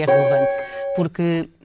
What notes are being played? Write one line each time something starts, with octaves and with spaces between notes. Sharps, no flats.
C#5 G5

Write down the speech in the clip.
é relevante, porque